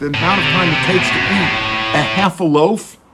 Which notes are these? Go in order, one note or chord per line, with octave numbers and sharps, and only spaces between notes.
A2
B2
C3
D3
C3
C3
B2
A2
F#2
G2
B2
A2